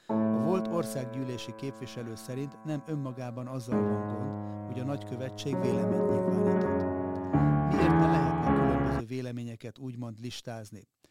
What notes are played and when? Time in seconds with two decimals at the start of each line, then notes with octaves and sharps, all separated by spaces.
0.09 A2 A3
3.72 G#2 G#3
5.53 F#3
5.62 G#3
5.72 F#3
5.81 G#3
5.91 F#3
5.99 G#3
6.09 F#3
6.18 G#3
6.28 F#3
6.37 G#3
6.47 F#3
6.56 G#3
6.65 F#2 F#3
7.33 D2 D3
7.73 D3
7.78 E2 E3
8.46 C#2 C#3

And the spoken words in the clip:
A volt országgyűlési képviselő szerint nem önmagában azzal van gond, hogy a nagykövetség véleményt nyilvánított. Miért ne lehetne különböző véleményeket úgymond listázni?